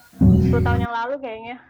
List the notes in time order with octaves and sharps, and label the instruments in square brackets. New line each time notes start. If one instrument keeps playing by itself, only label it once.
[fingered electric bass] E1 G#2 F#3 C4